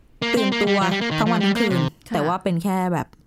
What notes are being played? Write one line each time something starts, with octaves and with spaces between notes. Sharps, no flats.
A#3
C4
A#3
G3
F3
G3
A#3
D#3
F3
G3
A#3
C3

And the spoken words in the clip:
ตื่นตัวทั้งวันทั้งคืนค่ะแต่ว่าเป็นแค่แบบ